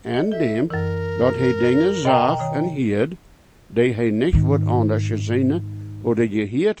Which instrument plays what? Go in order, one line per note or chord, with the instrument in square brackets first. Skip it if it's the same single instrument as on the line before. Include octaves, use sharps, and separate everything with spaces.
[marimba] D#5
[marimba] A4 [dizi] E5
[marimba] F#2 E3 [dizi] A#4
[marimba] B2 [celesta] D#5 G5 A#5
[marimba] D#3 C#5
[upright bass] G#2 D#3